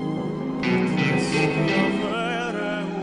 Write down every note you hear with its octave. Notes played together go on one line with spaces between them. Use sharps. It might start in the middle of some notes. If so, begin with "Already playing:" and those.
Already playing: E2 D#3 F#3 C4
E2
C4
B2 F#3
D#3
C3
E2
D#3 A4
E4
G3
C4